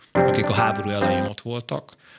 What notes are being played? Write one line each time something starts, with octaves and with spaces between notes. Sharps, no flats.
F2 C3 G3 C4 D4
D4
D4
G3 G4
G2 F3 C4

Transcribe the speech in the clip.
akik a háború elején ott voltak,